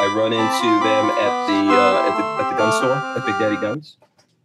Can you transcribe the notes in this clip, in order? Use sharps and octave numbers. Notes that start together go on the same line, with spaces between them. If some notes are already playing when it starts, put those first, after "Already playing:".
Already playing: B5 D6
F4
C4 A5
B5
F4
C6
C4 B5 D6
F4
B3
E4 G4
B3 C6 E6
E4 G4
A3
C4 G4
A3 D6 F6
C4 G4
C4
G4
C4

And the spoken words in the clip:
I run into them at the uh, at the at the gun store at Big Daddy Guns.